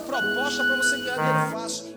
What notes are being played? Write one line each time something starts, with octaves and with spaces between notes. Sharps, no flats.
F#6
D#3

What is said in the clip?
proposta para você ganhar dinheiro fácil.